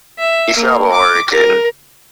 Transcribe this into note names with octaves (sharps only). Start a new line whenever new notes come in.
E5
A#3
D6
A#4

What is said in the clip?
if you have a hurricane